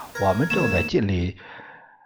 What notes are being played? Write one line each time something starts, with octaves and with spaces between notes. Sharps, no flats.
A#4 G#6
D#3 A3 A#3 E7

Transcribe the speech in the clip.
我们正在尽力